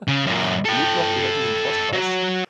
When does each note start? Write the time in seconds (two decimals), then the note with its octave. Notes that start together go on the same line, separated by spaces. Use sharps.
0.08 C#3
0.26 F#2 A#2
0.65 A4 G5
1.92 F#3